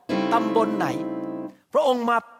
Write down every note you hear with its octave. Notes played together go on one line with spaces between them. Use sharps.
C#3 G3 A3 C4 D#4 E4